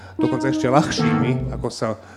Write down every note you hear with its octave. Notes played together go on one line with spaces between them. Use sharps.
D#4
D#3 A#3 B3 A4
C3
A#1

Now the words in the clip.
dokonca ešte ľahšími, ako sa